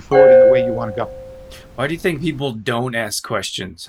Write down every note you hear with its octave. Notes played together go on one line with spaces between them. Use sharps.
C5 D5 F#5 G5 C#6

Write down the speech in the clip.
forward in the way you want to go. Why do you think people don't ask questions?